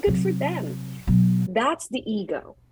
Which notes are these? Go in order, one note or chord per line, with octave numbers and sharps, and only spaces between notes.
C3 F#3
B2 F#3